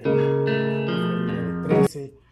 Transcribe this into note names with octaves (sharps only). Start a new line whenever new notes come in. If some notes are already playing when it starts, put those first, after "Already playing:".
C#3 G#3 A#3
A3
F3
F2
C#3 F#3 G#3